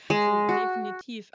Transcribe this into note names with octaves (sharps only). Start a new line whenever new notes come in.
G#3
F#4